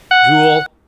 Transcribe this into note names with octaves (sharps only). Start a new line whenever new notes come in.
F#5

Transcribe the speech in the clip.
Juel